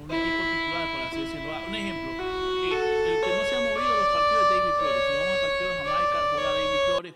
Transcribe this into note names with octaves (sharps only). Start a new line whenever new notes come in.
E4
E4
F#4
A4
C#5
D5
C#5
D5
C#5